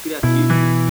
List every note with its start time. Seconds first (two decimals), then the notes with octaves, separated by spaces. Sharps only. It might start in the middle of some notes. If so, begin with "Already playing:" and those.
0.23 B2 E4
0.50 E3